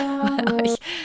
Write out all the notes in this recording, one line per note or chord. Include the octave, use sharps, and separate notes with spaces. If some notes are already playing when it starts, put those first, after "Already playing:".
Already playing: C#4
A#3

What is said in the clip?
bei euch